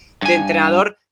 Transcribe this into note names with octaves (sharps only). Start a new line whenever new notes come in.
G2 G#5